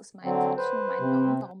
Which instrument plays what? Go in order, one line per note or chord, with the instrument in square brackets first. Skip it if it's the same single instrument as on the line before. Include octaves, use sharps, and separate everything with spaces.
[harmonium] D3 F#3 C4
B4 C5
[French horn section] C3 C4